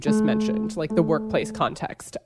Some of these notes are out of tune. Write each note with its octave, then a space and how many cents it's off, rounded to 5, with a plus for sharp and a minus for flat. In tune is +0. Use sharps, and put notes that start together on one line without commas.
A3 -35
A3 -20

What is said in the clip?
just mentioned, like the workplace context.